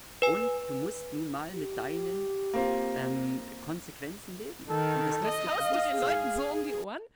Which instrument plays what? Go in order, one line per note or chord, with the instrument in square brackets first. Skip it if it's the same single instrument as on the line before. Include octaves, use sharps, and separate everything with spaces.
[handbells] B4 G#5
[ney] G4
[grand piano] A#3 C4 F4
[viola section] D#3 [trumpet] A4
[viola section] D#5
[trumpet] F5
[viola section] G#4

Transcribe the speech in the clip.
Und du musst nun mal mit deinen ähm, Konsequenzen leben. Und das, das haust du den sein. Leuten so um die Ohren.